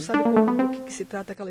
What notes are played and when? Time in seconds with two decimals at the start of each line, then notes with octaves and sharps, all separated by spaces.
0.14 D4
0.25 A#3
0.37 A3
0.48 B3
0.59 C4